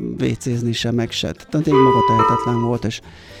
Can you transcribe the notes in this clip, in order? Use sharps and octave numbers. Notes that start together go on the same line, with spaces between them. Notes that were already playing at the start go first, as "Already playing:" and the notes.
G4 A4 B5
E4 A4 A#4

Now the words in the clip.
vécézni sem, meg se. Tehát egy maga tehetetlen volt, és